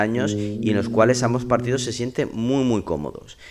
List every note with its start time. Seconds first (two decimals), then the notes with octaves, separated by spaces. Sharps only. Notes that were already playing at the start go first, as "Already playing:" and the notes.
0.16 G#2
0.57 A#2
0.98 B2
1.40 B2